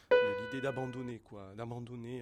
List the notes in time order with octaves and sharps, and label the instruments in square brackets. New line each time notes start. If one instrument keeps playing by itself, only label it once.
[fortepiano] B4